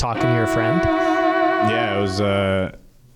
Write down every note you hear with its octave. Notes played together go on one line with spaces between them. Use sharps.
E4 F#4